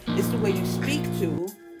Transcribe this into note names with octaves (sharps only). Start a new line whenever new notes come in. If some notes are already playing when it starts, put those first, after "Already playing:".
A#2 F3 A#3 D#4
F#4
F4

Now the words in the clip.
It's the way you speak to